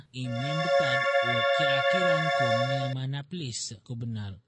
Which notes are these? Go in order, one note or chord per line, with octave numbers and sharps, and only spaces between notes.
C#5 F5 A6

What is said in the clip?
imyang butad o kya akiran ko miya manaplis ko benar.